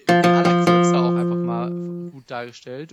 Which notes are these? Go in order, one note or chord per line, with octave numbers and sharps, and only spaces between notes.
F3
F3
F3
F3